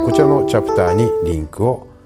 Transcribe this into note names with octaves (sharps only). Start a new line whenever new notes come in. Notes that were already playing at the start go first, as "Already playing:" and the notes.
Already playing: E4
G4
A4
A4